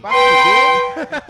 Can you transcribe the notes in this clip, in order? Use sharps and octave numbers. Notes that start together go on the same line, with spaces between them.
B4 G5 C6